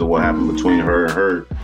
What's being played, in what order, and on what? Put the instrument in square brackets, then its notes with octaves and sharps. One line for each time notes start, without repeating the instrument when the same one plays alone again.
[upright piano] A#3 C6 [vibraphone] D#4
[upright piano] A#5 A6 A#6
C4